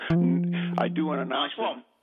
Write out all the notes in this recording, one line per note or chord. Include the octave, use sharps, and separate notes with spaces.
E3
F3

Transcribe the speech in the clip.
n- I do want to announce Nice